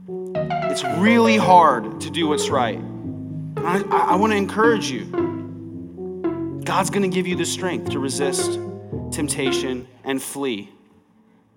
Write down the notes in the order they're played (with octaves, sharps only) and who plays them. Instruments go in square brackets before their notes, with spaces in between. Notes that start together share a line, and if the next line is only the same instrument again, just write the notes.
[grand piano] F#3
[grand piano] D#2 [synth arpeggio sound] D#5
[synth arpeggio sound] F5
[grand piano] F#3 [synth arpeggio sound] E5
[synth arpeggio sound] F5
[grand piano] A2 [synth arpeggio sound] E5
[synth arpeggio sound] C5
[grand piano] G#3
[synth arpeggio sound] C#5
[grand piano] D2 [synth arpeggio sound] C5
[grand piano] E3
G2
[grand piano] G3 [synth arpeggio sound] G4
[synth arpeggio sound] G#4
A4
[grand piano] A#1 [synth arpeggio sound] A#4
[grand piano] E3
G#1
D#3
[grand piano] D2 [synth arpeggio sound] G#4
[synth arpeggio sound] G4
[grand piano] G3
[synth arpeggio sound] G4
[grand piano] F#2 [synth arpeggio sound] D#4
[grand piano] E3
[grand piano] C2 [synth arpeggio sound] D4
[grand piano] F3
[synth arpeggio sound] F4
[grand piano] G#1 [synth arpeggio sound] E4
[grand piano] E3
F2
F#3
[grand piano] F#1 [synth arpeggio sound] E4
[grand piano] C#3
D#2
F#3
[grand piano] G#1 [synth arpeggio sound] F4
[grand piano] F3
[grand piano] A#1 [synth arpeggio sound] F4
[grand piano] F3
[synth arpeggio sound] F#4
[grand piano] G#2 [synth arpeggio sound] F4
[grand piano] G3
E1
C#3
[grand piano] E2 [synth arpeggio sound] F4